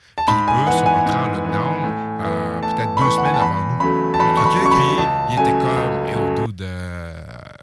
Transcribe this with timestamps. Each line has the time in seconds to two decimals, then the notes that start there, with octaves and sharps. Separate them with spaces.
0.18 A5
0.28 G#2 B5
0.48 G#5
0.67 E3 B3 F#5
0.86 G#5
1.06 G#2
1.45 E3 B3
1.84 A2
2.24 E3 B3
2.63 A2 A5
2.97 B5
3.02 E3 B3 C#6
3.18 F#5
3.25 G#5
3.34 A5
3.41 E2 B5
3.80 C#3 F#3 A3 B5
4.14 A5
4.20 E2 B5
4.37 C#6
4.46 B5
4.58 C#3 F#3 A3
4.66 C#6
4.71 B5
4.98 C#2 A5
5.37 C#3 F#3 A3 G#5
5.76 C#2
6.15 C#3 F#3 A3